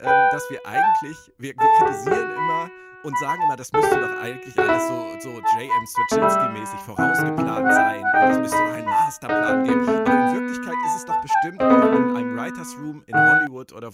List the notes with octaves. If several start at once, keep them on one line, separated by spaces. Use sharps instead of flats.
B4 G5
G5
A5
A4 A5
F#4
G4
G4
F#4
B5
B5
B5
A5
A4
G4
F#4
F#4
E4
A5
B5
B5
A3
G3 E5
E3 F#5
D#3
E3
C4
D#4 F#5
E4 G5
F#5
D#4 G5
C4
D#4
D#4 B5
B5
A5
D#4 F#5
C4
B3
A3
B3 G5
B5
A5
A5
A5
G5
C4 D#5
B3
A3
B3
D#3 F#5